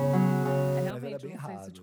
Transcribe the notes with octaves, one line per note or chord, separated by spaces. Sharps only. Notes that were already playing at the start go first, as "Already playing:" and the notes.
Already playing: C#3 B3
F#3
C#3